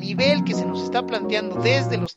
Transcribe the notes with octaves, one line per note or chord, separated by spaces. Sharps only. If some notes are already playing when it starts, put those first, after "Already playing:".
Already playing: C#3 F3 B3
F#2
A#3 D#4 F#4 B4 D#5
G#3 D#4 F#4 A#4 C#5
A#2
F3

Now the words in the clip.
nivel que se nos está planteando desde los